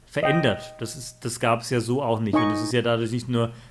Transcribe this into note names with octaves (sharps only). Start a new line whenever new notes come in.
D#5 G5
D#4 D#5 G#5 C#6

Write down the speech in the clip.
verändert. Das, das gab es ja so auch nicht. Und es ist ja dadurch nicht nur